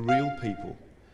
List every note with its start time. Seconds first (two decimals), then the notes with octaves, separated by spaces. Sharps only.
0.08 F5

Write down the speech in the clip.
real people.